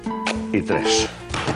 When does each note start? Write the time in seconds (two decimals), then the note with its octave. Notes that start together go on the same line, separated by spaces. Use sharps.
0.06 A3 B5
0.72 E4 A5
0.85 A4 G5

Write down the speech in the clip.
y tres.